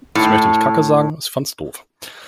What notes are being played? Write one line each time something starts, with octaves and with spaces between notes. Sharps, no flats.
A2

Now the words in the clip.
ich möchte nicht Kacke sagen, ich fand's doof.